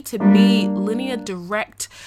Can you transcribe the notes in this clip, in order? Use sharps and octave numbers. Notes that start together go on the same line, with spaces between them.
G3 A#3 D4